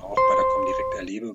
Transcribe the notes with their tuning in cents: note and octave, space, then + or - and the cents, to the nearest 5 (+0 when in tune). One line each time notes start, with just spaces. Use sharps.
C5 +0 C6 +0